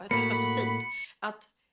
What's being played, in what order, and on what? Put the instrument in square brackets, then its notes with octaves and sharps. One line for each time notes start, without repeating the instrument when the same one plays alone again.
[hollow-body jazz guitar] A2 A#3 [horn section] F#4 B5 [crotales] C#7